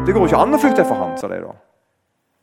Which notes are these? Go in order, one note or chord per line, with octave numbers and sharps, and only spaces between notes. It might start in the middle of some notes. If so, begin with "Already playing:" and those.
Already playing: C2 B5
A3
A5
C4 G5